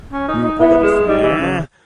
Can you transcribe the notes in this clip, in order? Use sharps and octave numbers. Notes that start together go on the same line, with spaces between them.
C#4
D#4
D#4
B3 E4
G#3
G3 D#4
E3
C#3